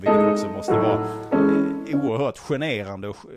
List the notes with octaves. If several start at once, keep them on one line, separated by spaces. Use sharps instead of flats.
G#3 D#4 A4 D#5
A2 F#3 A3 D#4 F#4
E3 G#3 C#4 E4 A4
C#4